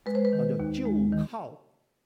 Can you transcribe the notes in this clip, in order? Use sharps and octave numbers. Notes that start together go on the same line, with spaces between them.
G#3 B4
C5
B4
D#3
D#2
G#3
D#3